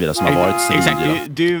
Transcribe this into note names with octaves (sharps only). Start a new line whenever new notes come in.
F4 G#5 D#6